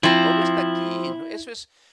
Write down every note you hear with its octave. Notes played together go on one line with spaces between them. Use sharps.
F3 C4 E4